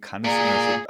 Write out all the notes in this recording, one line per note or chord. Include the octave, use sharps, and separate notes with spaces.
A#2 G#4 D5 A#5